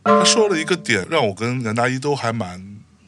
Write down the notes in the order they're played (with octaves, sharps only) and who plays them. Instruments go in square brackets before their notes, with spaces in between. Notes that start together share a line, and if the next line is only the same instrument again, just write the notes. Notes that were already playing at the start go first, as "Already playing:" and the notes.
[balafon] G#3 A4 D5 C6 D6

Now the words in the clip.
他说了一个点，让我跟杨大一都还蛮